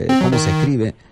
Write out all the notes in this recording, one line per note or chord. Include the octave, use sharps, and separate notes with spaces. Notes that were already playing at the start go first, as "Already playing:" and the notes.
C4
F#3
D#3